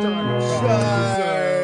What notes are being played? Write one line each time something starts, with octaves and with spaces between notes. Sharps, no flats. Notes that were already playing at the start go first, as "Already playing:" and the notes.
Already playing: G#3
B2
A#2